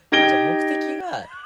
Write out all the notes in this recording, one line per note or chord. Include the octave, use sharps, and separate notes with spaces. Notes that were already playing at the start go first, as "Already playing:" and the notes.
D#4 G4 G#6 A#6 D7 G7